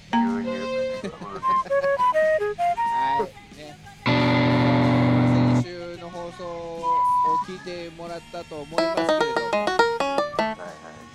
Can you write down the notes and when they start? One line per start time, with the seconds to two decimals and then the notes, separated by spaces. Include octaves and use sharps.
0.13 A#3 A#5
0.46 C5
1.43 C6
1.70 C#5
1.82 C#5
1.98 B5
2.14 D#5
2.40 G#4
2.58 F5
2.77 A#5
4.07 B2 D4
6.83 B5
8.78 E4
8.97 E3
9.09 D#4
9.21 A#4
9.36 A#4
9.53 G#3
9.67 F#4
9.79 A#4
10.00 C#4
10.18 D5
10.39 A3